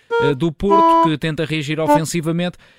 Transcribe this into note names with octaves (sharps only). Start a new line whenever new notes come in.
A#4
E4
D4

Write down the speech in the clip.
uh, do Porto, que tenta reagir ofensivamente,